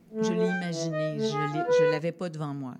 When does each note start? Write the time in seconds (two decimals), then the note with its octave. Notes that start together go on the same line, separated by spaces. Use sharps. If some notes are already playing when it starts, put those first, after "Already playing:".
0.12 A3
0.31 A3
0.48 G5
0.67 E3
0.92 D#5
1.12 A3
1.30 G#4
1.52 F4
1.67 B4